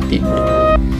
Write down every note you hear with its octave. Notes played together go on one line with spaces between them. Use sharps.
A#2 G3 C4 D#5